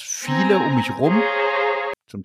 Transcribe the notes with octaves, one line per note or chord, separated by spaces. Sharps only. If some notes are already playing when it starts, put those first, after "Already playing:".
B3 C4 G#5 A#5
G#4 C5 C#5 F5 A#5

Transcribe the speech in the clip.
viele um mich rum, zum